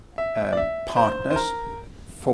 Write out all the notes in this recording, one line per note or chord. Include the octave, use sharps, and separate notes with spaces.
E5
D5
E5
C5
C5
A#4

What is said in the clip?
um, partners for